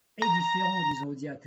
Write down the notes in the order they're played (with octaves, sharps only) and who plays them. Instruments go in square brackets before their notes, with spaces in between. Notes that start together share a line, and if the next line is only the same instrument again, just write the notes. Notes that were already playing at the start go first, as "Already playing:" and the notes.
[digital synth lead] A#5